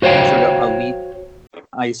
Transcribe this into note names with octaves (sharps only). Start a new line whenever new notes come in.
F#4 C5 C#5 F5 G5